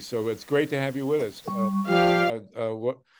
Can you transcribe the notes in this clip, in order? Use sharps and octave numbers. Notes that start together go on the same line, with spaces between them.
G3 C#6
F3 F4 G4 D5 F5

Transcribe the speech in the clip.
So it's great to have you with us. Uh, uh, uh what,